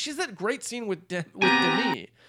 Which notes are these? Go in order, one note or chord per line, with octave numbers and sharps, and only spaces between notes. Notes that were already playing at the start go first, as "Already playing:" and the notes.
B3 C4 G4 G#5 A#5